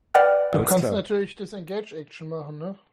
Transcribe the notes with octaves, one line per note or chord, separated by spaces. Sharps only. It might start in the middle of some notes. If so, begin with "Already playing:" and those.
B4 D5 F#5 G5 F6